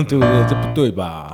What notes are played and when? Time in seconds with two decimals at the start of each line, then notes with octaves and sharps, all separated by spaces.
0.21 A#1 D5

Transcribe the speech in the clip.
对不对？这不对吧？